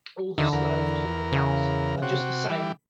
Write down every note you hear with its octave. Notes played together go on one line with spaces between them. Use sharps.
D#2 D3 D#3 E5
E2 A#4
C#3
C3 F#4
E3 G3